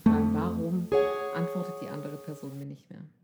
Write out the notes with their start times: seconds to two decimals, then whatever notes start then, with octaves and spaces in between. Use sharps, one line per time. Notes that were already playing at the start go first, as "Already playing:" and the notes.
0.06 F2 A3
0.92 G#4 C#5 F#5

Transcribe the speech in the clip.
fragen, warum antwortet die andere Person mir nicht mehr?